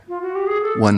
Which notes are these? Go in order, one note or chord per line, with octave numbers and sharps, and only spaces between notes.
F4
F#4
G4
G#4
A4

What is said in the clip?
1